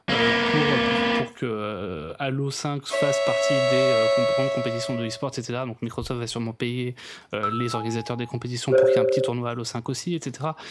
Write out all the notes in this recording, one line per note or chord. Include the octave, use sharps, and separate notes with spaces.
A#3 B3
C#5 E5
E6
G#5
G4 C5 C#5